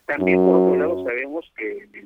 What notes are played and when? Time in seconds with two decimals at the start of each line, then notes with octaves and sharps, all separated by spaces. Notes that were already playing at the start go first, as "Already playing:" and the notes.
0.19 F#2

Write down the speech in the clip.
También, por otro lado, sabemos que